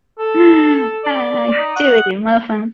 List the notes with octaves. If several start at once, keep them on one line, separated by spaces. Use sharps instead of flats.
A4
D5
D#4
F#5